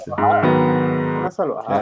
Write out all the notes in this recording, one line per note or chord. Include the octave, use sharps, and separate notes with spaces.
G#2
D#3 F#3 B3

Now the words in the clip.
salvajada. Una salvajada.